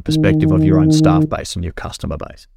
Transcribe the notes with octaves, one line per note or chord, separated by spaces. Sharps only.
D#3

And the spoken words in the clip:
perspective of your own staff base and your customer base.